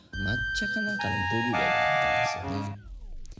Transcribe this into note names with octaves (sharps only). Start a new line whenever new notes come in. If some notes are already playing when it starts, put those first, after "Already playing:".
G6
G#5 A#5
D#5 F5 F#5 G#5 A5 D6
C#3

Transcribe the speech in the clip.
抹茶かなんかのブリュレがあったんですよね。